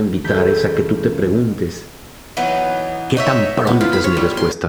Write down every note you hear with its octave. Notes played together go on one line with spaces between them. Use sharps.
E1 C#2 A3 G6 B6
E3 F#3 B3 D#4
D#4 C#5 E5
B3
F4
B5
C#5
G3
C6